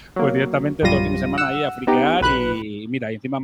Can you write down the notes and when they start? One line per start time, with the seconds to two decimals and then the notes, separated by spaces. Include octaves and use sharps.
0.16 F#3 A#3
0.82 A#1 F#2 G3 F4 A#6 D#7
1.38 F#5 E6
1.87 B3 D#4 G4
2.21 B1 B4 B5 F#6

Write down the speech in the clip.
pues directamente todo el fin de semana ahí a friquear y mira, y encima es